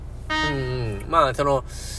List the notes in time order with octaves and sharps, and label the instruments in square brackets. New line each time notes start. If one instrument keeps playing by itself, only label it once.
[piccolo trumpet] D#4